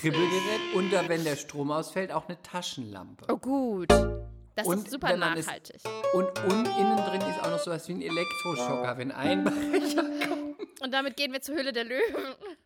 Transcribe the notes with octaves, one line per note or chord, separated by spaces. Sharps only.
F4 B5
A1 F4 G#4 D5 F6
A3
C#5
A2
A3
G4
D#4
D#4
D4
D6
B2
D4 G5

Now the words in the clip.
Kribbelgerät und da, wenn der Strom ausfällt, auch eine Taschenlampe. Oh gut. Das Und ist super nachhaltig. Und, und innen drin ist auch noch sowas wie ein Elektroschocker, wenn ein Brecher Und damit gehen wir zur Hülle der Löwen.